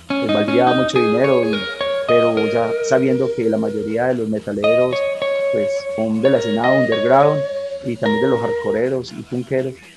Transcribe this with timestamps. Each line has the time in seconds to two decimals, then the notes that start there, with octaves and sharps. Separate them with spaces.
0.10 C#4
0.29 D#4
0.48 C#4
0.67 D#4
0.96 G#4
1.24 C#5
1.43 G#4
1.53 A#4
1.81 C#5
2.09 D#5
2.37 A#4
4.64 D#5
4.93 C#5
5.22 C#5
6.25 C#5
6.35 A#4
6.64 D#5
6.92 C#5
8.06 A#4